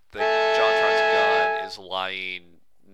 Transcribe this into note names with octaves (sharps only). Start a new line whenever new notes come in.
A4 E5 G#5